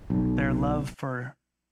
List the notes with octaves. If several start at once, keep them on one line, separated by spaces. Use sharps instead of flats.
B1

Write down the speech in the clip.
their love for